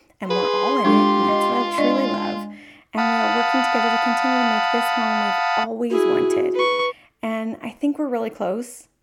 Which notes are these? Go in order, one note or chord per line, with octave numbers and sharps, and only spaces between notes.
G#4 B4 C6
G#3 D4 F4 G4 A4
D#5
G#3 D4 D5 D#5
F5 F#5 A5 B5 D#6
E4 F#4 G#4
B4 C#6